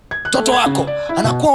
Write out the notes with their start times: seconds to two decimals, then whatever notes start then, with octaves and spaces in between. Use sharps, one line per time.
0.11 G#6
0.25 F#6
0.38 A3
0.52 G#6
0.66 C#3
0.87 D5
1.09 E4
1.24 B2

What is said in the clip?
Mtoto wako anakuwa